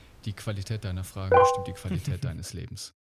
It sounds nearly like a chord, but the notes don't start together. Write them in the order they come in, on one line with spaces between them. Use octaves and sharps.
B4 G5 C6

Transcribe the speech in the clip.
Die Qualität deiner Fragen bestimmt die Qualität deines Lebens.